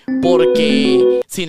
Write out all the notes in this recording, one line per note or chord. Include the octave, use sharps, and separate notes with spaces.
C4
F#4
B4
A3
C4
F#4
B4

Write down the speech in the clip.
Porque sin